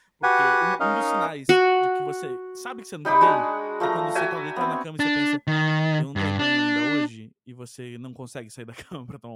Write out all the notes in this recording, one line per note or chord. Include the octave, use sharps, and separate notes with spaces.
F#4 G4 B4 F#5 G#5
C#4 D#4 A#4 D#5 F5
F#4
G3 D#4 G4 B5
G#3 D4 F#4 G#4
F3 A3 F5 A#5
F#4 E5 G5 G#5
B3 C4
D4
D#3
G2
D4